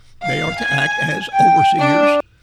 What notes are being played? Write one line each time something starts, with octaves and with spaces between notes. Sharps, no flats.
F5
G#5
G5
D4